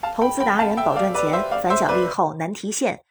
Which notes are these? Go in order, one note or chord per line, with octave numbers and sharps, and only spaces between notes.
F5 A5
G5 B5
G5 B5
F5 A5
E5 G5
D5 F5
B4 D5
C5 E5
D5 F5
C5 E5
B4 D5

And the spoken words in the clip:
投资达人保赚钱，反小利后难提现。